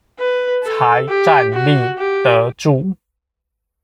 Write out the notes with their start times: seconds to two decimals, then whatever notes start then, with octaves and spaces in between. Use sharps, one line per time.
0.19 B4
0.63 A4
1.09 G4
1.53 F#4
1.98 G4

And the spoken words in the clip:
才站立得住。